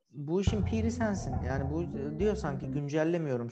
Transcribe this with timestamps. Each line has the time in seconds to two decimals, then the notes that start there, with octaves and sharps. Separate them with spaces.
0.47 E2
0.62 F2
0.87 B3
1.02 G#2
1.16 D1
1.35 D#2
1.57 E2
1.74 C#3
1.94 A3
2.20 C2
2.47 F#3
2.63 C4